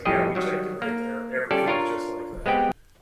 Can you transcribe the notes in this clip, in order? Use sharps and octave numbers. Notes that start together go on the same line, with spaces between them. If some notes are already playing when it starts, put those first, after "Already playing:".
F2 A2 G3 G4 G#4 D#5
D#3 F#3 G3
A#3
G3 C#4 F4 G4 A4 D5
D4 F4 A#4 C#5
G#3 B3 C4 G4 G5